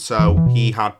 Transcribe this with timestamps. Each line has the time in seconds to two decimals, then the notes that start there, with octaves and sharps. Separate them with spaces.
0.19 E3
0.28 F2
0.37 E3
0.46 B2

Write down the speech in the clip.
so he had